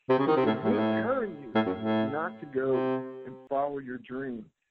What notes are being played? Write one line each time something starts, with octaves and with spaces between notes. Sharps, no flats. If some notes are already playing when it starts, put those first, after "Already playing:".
C3
C#3
D#3
C3
A2
A2
G#2
A2
A2
F#2
A2
C3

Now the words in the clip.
He said, me telling you not to go and follow your dream.